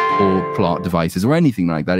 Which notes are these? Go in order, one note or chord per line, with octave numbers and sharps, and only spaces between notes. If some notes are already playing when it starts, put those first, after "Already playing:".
Already playing: F4 G4 A4
D3 F3 A3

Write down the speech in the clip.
or plot devices or anything like that.